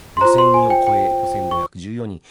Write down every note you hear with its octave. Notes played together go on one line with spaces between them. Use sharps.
C6
F4 C5 A#5
C6
G#5
G5
G5
C#6